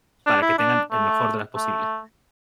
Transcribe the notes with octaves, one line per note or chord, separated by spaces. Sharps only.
D4
E4
D4
A3
A3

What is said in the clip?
para que tengan el mejor draft posible.